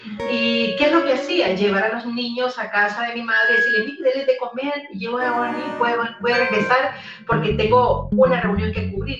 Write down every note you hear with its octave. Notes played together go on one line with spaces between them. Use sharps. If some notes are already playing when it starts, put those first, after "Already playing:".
A#4 C#5
C#4 D4 F4
A3
G#6
B2 D4 D#4
A#4 C5 G6 D7
D#3
D2
A2
F#1
G#3
F3
F#3
F2
F#2
G#1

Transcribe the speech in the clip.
¿Y qué es lo que hacía? Llevar a los niños a casa de mi madre, decirle, mire, de comer, y yo voy a, voy, a, regresar porque tengo una reunión que cubrir.